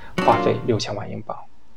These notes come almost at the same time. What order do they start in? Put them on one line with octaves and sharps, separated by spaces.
F#3 D4 A3 F4 A#3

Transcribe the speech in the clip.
花费六千万英镑。